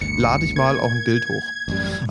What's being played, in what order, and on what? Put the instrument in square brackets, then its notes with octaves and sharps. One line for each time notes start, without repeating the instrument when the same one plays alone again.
[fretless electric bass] G1 D2 [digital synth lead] C#7
[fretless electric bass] A#3 [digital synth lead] G#6
[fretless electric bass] A1 F#2 G3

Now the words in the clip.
Lade ich mal auch ein Bild hoch. Mhm.